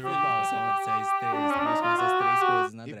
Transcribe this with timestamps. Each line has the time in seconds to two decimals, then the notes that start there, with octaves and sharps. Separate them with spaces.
0.05 G4
1.33 D4
1.50 C#4
1.59 D4
1.66 D#4
1.82 F4
1.98 F#4
2.20 G4
2.41 F#4